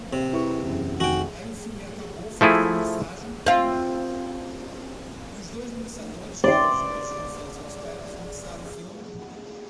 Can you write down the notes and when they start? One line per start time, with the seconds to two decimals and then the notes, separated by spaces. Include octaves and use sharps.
0.13 C3
0.33 E4 B4 C#6
0.63 F#1 E2
1.00 F1 D#3 F#4 G5 G#5
2.41 F3 A3 E4 G#4
3.46 C4 F4
6.44 D5 C6